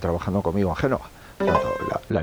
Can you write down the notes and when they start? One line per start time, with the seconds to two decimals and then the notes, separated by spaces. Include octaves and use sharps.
1.40 G3
1.47 B4
1.55 C5